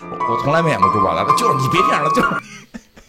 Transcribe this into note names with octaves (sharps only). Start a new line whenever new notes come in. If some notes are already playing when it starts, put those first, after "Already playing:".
Already playing: F2 D6
B5 C#6
C6 D6
C6 D6
C#6 D#6
F6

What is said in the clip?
我我从来没演过珠宝大盗，就是你，别骗人了，就是你。